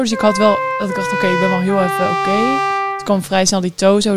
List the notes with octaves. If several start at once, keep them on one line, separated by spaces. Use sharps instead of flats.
C5
B4
G4